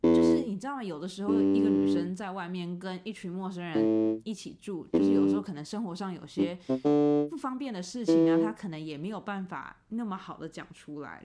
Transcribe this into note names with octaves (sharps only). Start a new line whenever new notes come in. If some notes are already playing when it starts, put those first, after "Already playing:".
E2
G2
A2
E2
G2
G2
C3
D3
E3